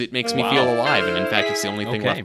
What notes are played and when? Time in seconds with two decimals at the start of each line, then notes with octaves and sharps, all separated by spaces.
0.24 A#3
0.56 E4 D5
0.85 D3 C5 F6
1.37 G#4 B6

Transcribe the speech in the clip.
it makes me Wow. feel alive. And in fact, it's the only thing Okay. left